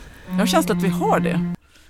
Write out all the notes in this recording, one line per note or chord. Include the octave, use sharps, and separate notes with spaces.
F#3
F3
F3